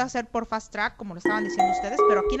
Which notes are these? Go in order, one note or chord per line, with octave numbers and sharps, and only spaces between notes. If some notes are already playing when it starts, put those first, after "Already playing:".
F4
F#5
G#4